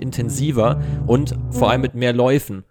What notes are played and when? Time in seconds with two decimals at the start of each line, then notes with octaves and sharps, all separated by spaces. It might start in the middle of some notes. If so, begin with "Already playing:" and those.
Already playing: F#1 E2
0.17 C#3
0.62 C#2 B2 D3
1.54 B3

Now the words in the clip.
intensiver und vor allem mit mehr Läufen.